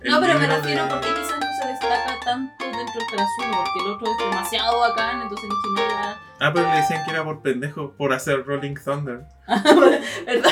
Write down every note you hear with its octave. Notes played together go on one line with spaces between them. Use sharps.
F4 C#5 D6
C#6
A5
G5
F5
E5
E4 A4 C#5 E5
F5
E5
G5
A5
F4 A#4 C#5 G5
A5
C#6
A5
F4 C#5 C#6
A#5
A5
A#5
C#6
A#5
G4 C#5 C#6
A#5
D6
C#6
A#5
F4 A#4 D5
A5
A5
G5
C#6
D6
G4 C#5 C#6
C#6
D6
D6
G4 A#4 C#5 C#6
A#5
A5
G4 A#4 D5 G5
G5
A5
C#6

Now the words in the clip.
No, pero me refiero de- porque quizás no se destaca tanto dentro del Karasuno, porque el otro es demasiado bacán, entonces Nichinoya... Ah, pero le decían que era por pendejo, por hacer Rolling Thunder. ¿Verdad?